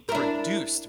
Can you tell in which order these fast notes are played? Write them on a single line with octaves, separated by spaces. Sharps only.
A#4 E4 D4